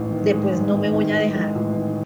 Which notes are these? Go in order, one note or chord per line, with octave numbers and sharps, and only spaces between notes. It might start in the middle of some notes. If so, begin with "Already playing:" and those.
Already playing: A1 G#2
D#3
G#3
G#2
D#3
D#3
G#3
G#3
A1
D#3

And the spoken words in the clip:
de pues no me voy a dejar.